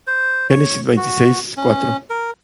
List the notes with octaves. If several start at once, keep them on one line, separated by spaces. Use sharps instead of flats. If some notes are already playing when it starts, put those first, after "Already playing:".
C5
C#5
F#4
C#4
A#4